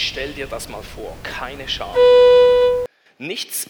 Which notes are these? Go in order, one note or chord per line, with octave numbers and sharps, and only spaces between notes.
B4